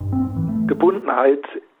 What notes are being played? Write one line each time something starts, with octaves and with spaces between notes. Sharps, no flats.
G2
C4
G#2
E3
A3